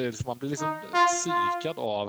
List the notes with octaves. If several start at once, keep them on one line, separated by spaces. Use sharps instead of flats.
D#4
F4
F4